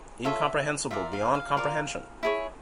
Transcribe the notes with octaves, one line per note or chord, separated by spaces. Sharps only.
F4 A4 C#5 E5
F4 A#4 D5 E5
F5
F5
F4 A#4 D5
E4 G#4 C#5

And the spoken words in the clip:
incomprehensible, beyond comprehension